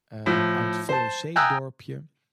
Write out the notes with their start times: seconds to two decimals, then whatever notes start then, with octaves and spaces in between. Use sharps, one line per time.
0.26 A2 F3
0.89 C5 A5
1.36 G5 G#5 A#5 D#6 E6 F#6